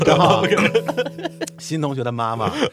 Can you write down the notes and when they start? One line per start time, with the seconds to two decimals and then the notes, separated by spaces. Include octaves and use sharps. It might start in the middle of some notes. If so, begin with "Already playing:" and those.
0.07 E3 G#4 B4 C#5